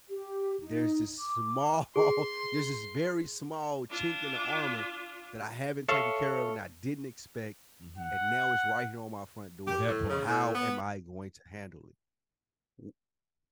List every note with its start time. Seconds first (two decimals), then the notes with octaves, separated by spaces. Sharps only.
0.08 G4
0.61 D#4
1.19 D6
1.96 G#4 C6
3.90 D4 F4
5.88 A4 C#5 E5 F5
7.98 F#5
9.67 G4
9.86 A2
10.09 C#3
10.27 A2
10.55 B3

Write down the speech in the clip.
there's this small, there's this very small chink in the armor that I haven't taken care of and I didn't expect, Mhm. and now it's right here on my front door. That part. How am I going to handle it?